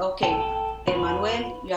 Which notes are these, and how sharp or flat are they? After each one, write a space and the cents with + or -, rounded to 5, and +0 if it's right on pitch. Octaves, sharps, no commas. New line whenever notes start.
A4 +0 G5 +0
F#4 -45 B4 +0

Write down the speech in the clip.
Ok, Emanuel, yo